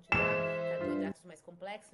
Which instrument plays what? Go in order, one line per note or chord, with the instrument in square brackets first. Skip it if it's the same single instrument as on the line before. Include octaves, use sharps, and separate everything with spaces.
[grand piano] E3 G#3 [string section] C5 E5 [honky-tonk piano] E7
[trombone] G2 [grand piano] F4